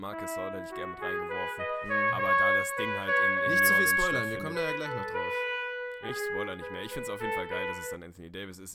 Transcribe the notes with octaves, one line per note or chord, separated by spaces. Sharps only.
E4
F#4
G#4
B4
D#5
C#5
C#5
B4
C#5
C#5
B4
A4
B4
G#4
B4
B4
A4
B4